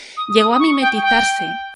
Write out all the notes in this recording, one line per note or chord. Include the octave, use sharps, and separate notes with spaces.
D#6
D#6
C#6
G5
G5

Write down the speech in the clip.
llegó a mimetizarse